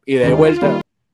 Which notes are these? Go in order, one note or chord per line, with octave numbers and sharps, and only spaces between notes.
D#2 C#3 G#3 D#4 F4
D#3 G3 A#3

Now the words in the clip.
ida y vuelta.